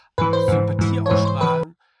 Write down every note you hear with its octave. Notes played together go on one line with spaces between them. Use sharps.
G#2 E3 B4
C5
G#2 E3
G#2 E3
C#5
G#2 E3 C5
C5
E3 B4